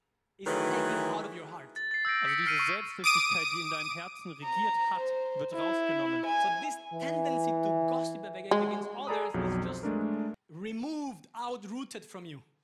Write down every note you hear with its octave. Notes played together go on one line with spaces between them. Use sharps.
D#3 E3 F#3 A3 G#4 B4
A6
A6 C7
E6 G6 A#6 D7
D#6 B6 C#7
E6 F6 A6 C7 C#7 D#7
C#6
D6 D#6 D7 D#7
A#5
C5
E4
G#5
E3
G#3
G#4 A4 D5 A#5 B5 D#6
B1 F2 F#3
C5
G#3 A3 D4 A#4